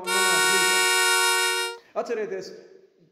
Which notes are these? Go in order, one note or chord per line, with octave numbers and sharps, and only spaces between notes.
F#4 A#4